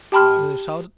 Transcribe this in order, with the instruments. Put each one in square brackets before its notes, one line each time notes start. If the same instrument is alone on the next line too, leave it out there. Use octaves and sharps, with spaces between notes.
[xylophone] G4 G5 A5 B5 C6 F6